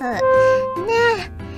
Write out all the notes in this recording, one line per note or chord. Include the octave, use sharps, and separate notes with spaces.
C5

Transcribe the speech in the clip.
ねえ。